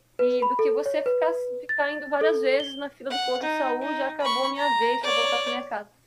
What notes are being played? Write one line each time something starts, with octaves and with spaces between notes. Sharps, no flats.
B4
B5
A4
C#5
B4
A6
A4
G7
F#5
D#4
D#4
B5 C#6
A#5
C#5 D5